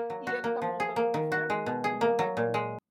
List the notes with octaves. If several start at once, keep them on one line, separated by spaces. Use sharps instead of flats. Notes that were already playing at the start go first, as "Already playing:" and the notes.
Already playing: A#3
F#3
F#4
A#3
F3
G#4
A#3
D#3
F#4
G#3
B2
G#4
A#3
F#3
A#2
G#3